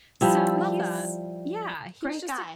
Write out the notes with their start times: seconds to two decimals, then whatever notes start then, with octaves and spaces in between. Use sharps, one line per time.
0.21 F3 G3 E4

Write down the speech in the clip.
So Love he's that. yeah, he's Great just guy.